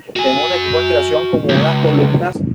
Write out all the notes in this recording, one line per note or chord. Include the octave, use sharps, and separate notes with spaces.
F#4 G#5
C#2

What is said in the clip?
tenemos un equipo de destilación como unas columnas